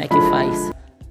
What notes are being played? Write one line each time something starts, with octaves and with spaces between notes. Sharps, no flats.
D3 F3 G#3 B5